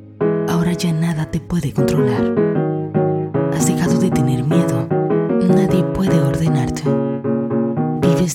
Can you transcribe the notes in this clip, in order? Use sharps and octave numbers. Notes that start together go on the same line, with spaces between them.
E3 G#3
F#3 A#3
G#3 B3
F#3 A#3
E3 G#3
D#3 F#3
D#3 F#3
C#3 E3
B2 D#3
A#2 C#3
B2 D#3
C#3 E3
D#3 F#3
E3 G#3
F#3 A#3
D#3 F#3
C#3 E3
C#3 E3
B2 D#3
A#2 C#3
A#2 C#3
A#2 C#3
B2 D#3
C#3 E3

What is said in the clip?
ahora ya nada te puede controlar. Has dejado de tener miedo, nadie puede ordenarte. Vives